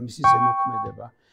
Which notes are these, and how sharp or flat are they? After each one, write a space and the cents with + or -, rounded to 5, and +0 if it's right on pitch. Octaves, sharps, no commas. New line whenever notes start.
G5 +0 C#6 +0